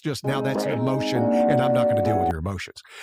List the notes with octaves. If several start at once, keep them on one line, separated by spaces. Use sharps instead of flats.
G#3 C4 D#4
G#3 C4 D#4
A#3 D4 F#4
A#3 D4 F#4
B3 E4 G#4 C#5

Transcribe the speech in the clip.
just now that's right. an emotion, and I'm not going to deal with your emotions.